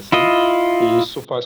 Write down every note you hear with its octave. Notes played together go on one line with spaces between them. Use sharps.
E4 F4 D#5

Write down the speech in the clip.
assim, e isso faz